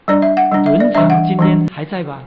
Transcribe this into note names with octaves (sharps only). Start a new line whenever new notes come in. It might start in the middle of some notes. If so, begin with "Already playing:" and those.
G3 D4 D5
E5
F#5
G3 D4
E5
D5
E3 G3 D4 E5
F#5
E3 G3 D4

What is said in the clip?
伦常今天还在吧？